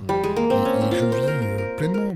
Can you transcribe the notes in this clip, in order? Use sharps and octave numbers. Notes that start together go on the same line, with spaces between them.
G3
G#3
A#3
C4
C#4
C4
F4
A#4
C5
A#4 C5
A#4
A#4
A#4
A#4